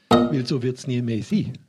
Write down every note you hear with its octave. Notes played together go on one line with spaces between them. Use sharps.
A#2 D#5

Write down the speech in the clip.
weil so wird es nie mehr sein.